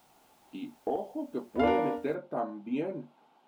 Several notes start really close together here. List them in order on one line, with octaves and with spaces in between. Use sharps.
B3 F5 D4 A#4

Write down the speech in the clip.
Y ojo que puede meter también